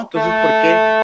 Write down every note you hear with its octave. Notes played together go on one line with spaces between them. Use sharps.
A3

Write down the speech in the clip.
Entonces, ¿por qué,